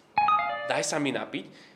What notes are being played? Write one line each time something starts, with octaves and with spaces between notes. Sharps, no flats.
G#5
D#6
F5
D5